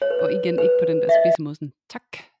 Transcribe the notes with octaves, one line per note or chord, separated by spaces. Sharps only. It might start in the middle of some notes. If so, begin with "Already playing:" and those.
C#5
B4
C#5
B4
E5
D#5